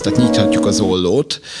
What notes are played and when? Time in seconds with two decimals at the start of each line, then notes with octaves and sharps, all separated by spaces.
0.01 B4
0.06 D#4
0.12 B4
0.17 A#3
0.23 C#4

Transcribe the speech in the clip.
Tehát nyithatjuk az ollót,